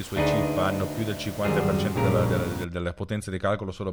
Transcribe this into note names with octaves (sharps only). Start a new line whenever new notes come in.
D2 D4 D#4 G#4 B4 D#5
G#1 F#2 G3 G#4 C5
A#1 G2 C#3 A#4